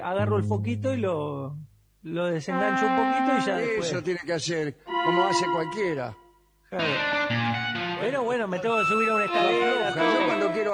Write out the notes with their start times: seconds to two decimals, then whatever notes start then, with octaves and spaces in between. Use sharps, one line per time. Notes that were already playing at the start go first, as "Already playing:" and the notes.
0.19 G#2
2.51 C4
4.89 F4 B5
6.79 D#4 C5
6.97 D4
7.13 D4
7.30 A#2
7.54 F#5
7.75 F3
8.70 E6
9.30 F4 D#5
9.60 F#5
9.98 D#4 E4
10.30 E5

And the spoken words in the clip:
agarro el foquito y lo, lo desengancho un poquito y ya después. Eso tiene que hacer, como hace cualquiera. Claro. Pero bueno, me tengo que subir a una escalera. todo. Yo cuando quiero